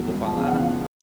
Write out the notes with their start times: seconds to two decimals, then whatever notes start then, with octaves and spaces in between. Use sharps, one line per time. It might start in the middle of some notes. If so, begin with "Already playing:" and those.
Already playing: E2 F#4
0.08 E1
0.22 F3
0.36 C#3 F5
0.48 E2 F#5
0.58 F4 F5